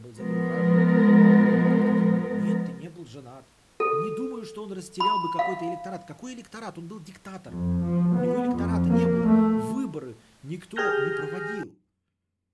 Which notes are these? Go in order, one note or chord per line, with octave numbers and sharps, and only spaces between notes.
F3 G#3 B3 A#4
A4
B5
F5
F2
F3
B3
F2
A#3
A3
G4 G#4 G#5 F6 G6 A#6